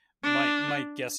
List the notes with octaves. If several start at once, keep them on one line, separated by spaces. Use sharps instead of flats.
D4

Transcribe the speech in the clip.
my my guess